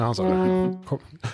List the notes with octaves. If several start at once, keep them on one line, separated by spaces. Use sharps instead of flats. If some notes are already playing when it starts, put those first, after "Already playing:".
F#3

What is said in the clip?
Han sa det. Kom,